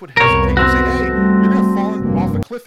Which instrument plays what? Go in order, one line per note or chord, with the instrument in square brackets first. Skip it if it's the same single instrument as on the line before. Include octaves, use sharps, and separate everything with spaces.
[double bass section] C2 F2 B3 [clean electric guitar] A#4 C#5
[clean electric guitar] C4 F#4
[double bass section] G3 A3
F1 G2 A#3